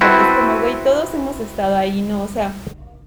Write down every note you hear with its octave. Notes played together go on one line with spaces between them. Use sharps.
C4 E4 F#4 A4 B4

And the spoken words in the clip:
Porque es como, güey, todos hemos estado ahí, ¿no? O sea,